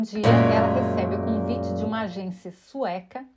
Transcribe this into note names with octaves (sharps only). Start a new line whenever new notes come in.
F#2 A#2 G#3 A3 C#4